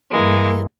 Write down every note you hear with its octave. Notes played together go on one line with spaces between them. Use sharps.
G2 E3 G#3 A#3